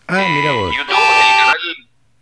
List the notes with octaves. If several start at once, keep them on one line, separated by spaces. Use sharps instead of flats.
B5
G4 A5